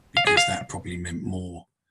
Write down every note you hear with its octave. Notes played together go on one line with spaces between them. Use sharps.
F5
G#4
F5